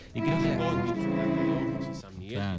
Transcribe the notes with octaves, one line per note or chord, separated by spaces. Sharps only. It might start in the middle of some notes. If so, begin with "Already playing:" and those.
E2 B2 G3 E4
F4
C#3 E3 G3 C4 E4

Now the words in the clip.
Y creo que la- tiene su planta de osmosis, San Miguel Claro.